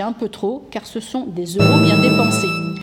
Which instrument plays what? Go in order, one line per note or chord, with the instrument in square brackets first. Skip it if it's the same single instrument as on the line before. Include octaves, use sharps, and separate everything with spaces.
[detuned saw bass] A2 [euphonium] D#3 [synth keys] E3 G3 [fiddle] E6